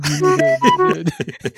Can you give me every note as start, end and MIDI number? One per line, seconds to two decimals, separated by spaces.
0.20 0.37 66
0.39 0.55 76
0.61 0.74 83
0.78 0.91 66